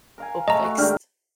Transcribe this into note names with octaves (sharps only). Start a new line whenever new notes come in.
A#4 F5 G#5
A3 D#5 A5 A#5
F#4
G#2 D#3 D4 G4 D5 F6